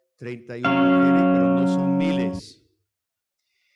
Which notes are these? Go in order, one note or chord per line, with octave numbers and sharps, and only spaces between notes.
F#3 C#4 F5